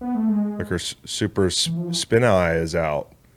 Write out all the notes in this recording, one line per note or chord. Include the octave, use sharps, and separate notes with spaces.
B3
A3
G#3
E3
F3
E3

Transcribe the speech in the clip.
like her super spin eye is out.